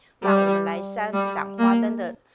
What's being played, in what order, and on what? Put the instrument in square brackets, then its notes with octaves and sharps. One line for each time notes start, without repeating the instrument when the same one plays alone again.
[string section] G3
G3
A#3